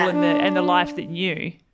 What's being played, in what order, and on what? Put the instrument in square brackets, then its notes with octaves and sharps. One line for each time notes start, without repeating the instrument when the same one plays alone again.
[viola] D4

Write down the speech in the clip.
people and the and the life that you knew.